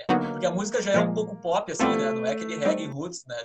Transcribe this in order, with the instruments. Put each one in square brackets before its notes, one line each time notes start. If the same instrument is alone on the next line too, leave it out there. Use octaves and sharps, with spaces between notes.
[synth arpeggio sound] D3 F#3 B3 D#4 F#4 [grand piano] A#3
[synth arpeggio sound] A#2 F3 G#3
[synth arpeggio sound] B2 G3 C4 F4 A4 [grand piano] A3
[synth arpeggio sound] G3 C4 D#4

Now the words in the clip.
É. é porque a música já é um pouco pop, assim, né? Não é aquele reggae roots, né?